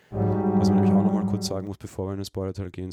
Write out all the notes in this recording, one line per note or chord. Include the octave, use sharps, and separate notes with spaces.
G#2 F#3 G3